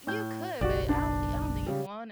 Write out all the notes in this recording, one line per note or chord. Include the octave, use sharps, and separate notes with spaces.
A2 G6
F#1 B1 F#4 G4 D5
D4
C#3 G3